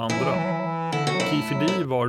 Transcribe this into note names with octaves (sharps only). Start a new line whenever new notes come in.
E3 E4
F#3
E3
F#3
E3
F#3
E3
F#3
E3
D3 E4
F#4
F#3
E4
A3
F#3
E4